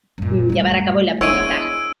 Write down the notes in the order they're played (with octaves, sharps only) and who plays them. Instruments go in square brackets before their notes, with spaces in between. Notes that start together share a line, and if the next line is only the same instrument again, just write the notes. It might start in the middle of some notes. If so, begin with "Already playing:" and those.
[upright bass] F#2 A#2
G3 A3
[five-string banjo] G#3 E4 C#5 [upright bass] B3 D4 [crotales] E6 D7 D#7